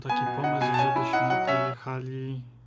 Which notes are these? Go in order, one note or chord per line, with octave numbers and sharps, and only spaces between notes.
B3 G#5
B2
D#4 F#5
B2 G#5
A5
C#4 G#5
E4
D#4 F#5
F#3 F#5
C#4 E5